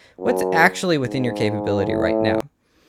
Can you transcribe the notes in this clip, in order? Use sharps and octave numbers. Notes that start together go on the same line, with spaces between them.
F#2
G#2
A2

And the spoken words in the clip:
What's actually within your capability right now?